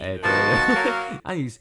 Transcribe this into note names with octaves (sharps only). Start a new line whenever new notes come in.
B2 D#3 F3 F#4 A5
F#3 A#3